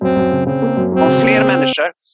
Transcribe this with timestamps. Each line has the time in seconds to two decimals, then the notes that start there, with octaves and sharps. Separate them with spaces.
0.01 F#2 C4
0.16 F#2
0.32 C#3
0.46 C#3 C4
0.62 A#3
0.77 F#2
0.92 F#3 C4
1.07 C#3
1.22 A#3
1.36 C#3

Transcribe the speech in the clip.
Om fler människor